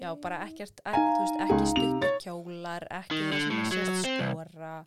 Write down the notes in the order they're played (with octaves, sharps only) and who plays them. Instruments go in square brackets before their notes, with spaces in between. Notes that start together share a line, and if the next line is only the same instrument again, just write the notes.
[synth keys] D#4 F5 A#5 [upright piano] G#5
[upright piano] C#2 G#4
C3 F7
C#5 A6
[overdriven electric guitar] D#3
D3
A2
F#3
C4
C2